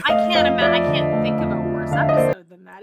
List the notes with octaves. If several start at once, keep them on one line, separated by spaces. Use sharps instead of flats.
A3 D#5 F5
F2 D#5 F5
F3 D5 E5
D3
A3
F2
F3
D3 F5
E5
D#5
A#3 C5 D5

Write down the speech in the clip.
I can't imagine. I can't think of a worse episode than that.